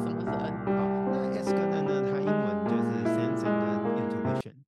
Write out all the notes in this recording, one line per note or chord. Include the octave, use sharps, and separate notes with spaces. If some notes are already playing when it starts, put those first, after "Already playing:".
Already playing: C2 A#2 G3
C2
G3
C4
G3
G3
G#3
A#2
E4
G#3
A#3
C3